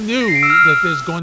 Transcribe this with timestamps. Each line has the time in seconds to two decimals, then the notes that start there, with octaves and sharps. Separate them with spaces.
0.21 A#6
0.28 C7
0.35 D7
0.43 E6
0.50 F6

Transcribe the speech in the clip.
knew that there's going